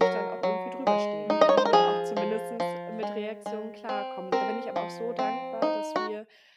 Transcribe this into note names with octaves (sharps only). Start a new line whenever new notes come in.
F#3 A#4
F#3
G#3
D#4
D#5
C#5
C5
A#4
F3 G#4
F3
F3
G#3
G#3
C4
C4 A#4
F3
C4
D#4
F#4